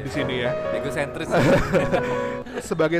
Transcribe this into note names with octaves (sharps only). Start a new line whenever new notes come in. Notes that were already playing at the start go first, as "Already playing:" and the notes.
D#5
C#3 F3 A#3 C#5
D#5
C#5
B2 A#3 D#5
C#3 F3 G#3 B3
B2 G#3 B3 C#5
B4
B4
C#5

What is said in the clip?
di sini ya. Egosentris. sebagai